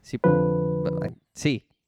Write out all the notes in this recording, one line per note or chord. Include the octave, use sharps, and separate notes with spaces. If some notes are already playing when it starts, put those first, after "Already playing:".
F2 D3 F3 B4